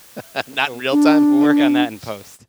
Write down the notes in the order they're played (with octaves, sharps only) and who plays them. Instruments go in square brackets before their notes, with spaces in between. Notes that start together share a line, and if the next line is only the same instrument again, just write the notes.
[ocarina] D4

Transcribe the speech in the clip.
Not in real time. We'll work on that in post.